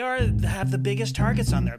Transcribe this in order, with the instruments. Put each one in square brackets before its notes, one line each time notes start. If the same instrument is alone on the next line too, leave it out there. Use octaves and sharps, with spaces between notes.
[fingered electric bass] A#1 D#2 G#2
C3
A#1 C3 F#3 G#3
B1 B2 F3 F#3